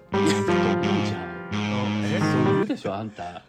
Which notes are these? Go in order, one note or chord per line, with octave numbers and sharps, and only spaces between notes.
G#2 G3
G2 F3
G#2
G#2
D#3
G3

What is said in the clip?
いや、と思うじゃん。え？そう言うでしょ、あんた。